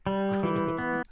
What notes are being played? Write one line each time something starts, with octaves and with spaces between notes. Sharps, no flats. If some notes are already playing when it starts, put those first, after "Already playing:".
G3
E3
B3